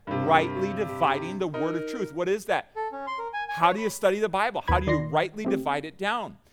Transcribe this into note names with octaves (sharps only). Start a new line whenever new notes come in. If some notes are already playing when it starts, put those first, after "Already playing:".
G2 C3 A#4
G4
D#4 A#4
A4
C#4
C6
A#4
G#5
G#5
C#5
B5
D#2 B4 B5 G#6
D#3 D5 C6 A#6 C7
A3 C4 G4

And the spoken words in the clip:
Rightly dividing the word of truth. What is that? How do you study the Bible? How do you rightly divide it down?